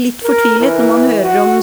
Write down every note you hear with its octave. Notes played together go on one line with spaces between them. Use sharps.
A#4
E3
F#4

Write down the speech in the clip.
litt fortvilet når man hører om